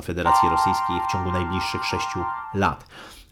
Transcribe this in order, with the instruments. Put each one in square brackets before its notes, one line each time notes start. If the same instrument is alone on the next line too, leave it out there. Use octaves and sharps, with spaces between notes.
[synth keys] G5 A5 A#5 C6 D6 F6